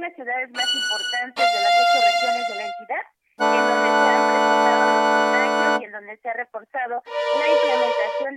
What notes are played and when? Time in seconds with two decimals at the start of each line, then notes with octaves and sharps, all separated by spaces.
0.59 F#6
1.37 F5
3.40 A3 D4 B4 F#5 F#6
7.09 A#4 B4 D5